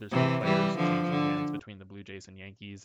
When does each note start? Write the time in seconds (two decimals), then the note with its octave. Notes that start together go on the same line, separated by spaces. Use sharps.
0.12 C3 E3
0.44 E3 G3
0.77 D3 F3
1.10 D3